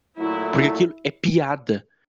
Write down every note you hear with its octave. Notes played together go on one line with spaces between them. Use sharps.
A#2 F#3 A3 E4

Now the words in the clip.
Porque aquilo é piada.